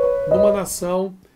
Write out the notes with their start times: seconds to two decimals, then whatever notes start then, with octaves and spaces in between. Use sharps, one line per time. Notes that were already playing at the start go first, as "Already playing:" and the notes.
Already playing: B4 C#5
0.31 D#5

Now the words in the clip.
numa nação,